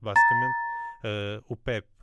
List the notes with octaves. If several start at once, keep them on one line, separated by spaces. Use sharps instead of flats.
A#5 A6